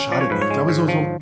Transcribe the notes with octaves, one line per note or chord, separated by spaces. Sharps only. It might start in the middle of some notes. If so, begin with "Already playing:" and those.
Already playing: C#4
F3 D5
C#5
G#2 B4
C#5
G#3
G#2
F3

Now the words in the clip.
schadet nicht. Ich glaube, so so